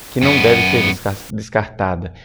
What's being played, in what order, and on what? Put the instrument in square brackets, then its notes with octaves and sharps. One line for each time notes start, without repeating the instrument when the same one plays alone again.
[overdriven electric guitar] F#2 B3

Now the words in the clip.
que não deve ser descartada.